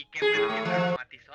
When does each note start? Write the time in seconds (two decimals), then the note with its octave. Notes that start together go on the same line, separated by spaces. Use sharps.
0.22 G#4
0.35 A2
0.49 A3
0.65 F3
0.77 F3